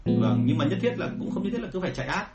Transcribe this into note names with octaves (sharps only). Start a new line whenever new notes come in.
A#2 F3 G#3 B3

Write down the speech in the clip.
Vâng, nhưng mà nhất thiết là cũng không nhất thiết là cứ phải chạy át